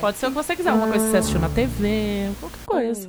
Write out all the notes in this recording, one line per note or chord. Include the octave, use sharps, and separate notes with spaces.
A3
D2
A#1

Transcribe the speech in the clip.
Pode ser o que você quiser, alguma coisa que você assistiu na TV, qualquer coisa.